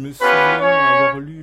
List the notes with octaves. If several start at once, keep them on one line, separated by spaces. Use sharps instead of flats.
B3 C#4 F4 G4 B4
C#4 C#5